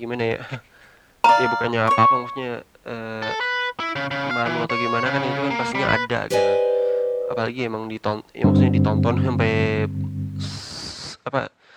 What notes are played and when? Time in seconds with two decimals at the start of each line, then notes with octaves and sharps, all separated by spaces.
1.24 D5 F5 A#5
1.87 C#5 C#6
3.22 A4
3.41 B4
3.80 E4
3.96 C#3
4.11 C#3
4.31 F5
4.46 E3
4.70 C#5
5.06 C#3
5.50 A#3
5.75 G3
5.89 B4
6.30 G4 B4 C5 D5 D#5 G#5
8.44 G2 D3 G3 C4